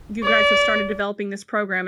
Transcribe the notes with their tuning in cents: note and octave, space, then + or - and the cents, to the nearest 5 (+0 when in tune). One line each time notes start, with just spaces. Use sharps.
D5 -35